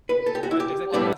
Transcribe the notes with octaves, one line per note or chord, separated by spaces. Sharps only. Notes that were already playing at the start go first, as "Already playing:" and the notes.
B4
A4
G4
F#4
E4
G4
A2 G3 B3 D4